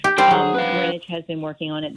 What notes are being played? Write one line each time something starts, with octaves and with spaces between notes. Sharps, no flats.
G4
G3 D4 C5 D5 G5
F#3 G#4
B4 F5